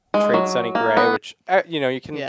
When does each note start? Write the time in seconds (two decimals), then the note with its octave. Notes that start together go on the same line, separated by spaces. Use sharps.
0.14 G#3
0.34 F#3
0.75 A#3
0.97 B3